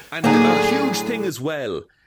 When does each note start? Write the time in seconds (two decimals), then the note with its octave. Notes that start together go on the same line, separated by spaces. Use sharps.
0.24 A2 D3 F#3 A#3 D#4 G#4 D5